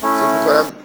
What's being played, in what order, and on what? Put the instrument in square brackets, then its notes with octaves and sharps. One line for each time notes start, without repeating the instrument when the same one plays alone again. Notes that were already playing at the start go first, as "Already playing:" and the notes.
[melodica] A3 C#4 E4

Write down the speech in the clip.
فکر می‌کنم